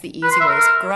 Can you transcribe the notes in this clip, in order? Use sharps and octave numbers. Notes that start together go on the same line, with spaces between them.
B4
C6
E5
A#4